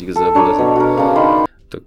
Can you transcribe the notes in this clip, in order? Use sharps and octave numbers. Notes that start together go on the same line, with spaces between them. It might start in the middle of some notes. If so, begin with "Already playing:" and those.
A4
D4 C#5 D5 A#5
B2
F#4 A#4
C#3 D4
D#3 B5 C6